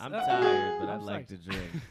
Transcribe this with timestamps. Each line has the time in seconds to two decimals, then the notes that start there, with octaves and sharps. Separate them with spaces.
0.18 F#5
0.30 F#4
0.42 G#4